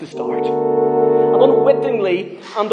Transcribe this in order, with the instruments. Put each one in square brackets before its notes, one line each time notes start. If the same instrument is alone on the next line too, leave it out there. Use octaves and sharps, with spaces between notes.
[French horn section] D3 A3 B3 F#4 A4 A#4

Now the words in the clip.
the start. And unwittingly and